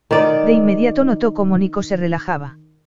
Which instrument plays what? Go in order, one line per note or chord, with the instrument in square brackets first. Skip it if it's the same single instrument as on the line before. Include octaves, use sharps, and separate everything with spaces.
[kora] D#3 D5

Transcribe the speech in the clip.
De inmediato notó cómo Nico se relajaba.